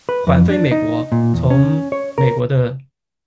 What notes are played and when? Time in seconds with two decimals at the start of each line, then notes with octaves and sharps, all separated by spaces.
0.09 B4
0.27 F2
0.50 D4
0.71 D#4
1.12 A#2
1.34 E2
1.50 C#4
1.92 C#5
2.18 A#4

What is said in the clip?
环飞美国，从美国的